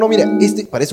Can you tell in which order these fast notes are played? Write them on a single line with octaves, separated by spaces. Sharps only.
D#4 G#3 F#4 A3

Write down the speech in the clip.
no, mira, este parece